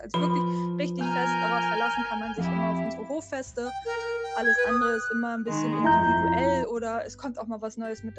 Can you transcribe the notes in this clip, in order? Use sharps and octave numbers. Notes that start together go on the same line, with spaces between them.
F3 B4 B5
B3 A#4 G#5 F6 G6
F2 E4 G4
G5
A#4
A#4
G5
G#6
B4
D#6
F#6
D#3 G#3
F2 E4 A#5 G6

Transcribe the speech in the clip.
Also wirklich richtig fest darauf verlassen kann man sich immer auf unsere Hoffeste. Alles andere ist immer ein bisschen individuell oder es kommt auch mal was Neues mit